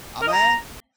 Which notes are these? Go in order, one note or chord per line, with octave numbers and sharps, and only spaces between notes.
A#4
D#5
A#5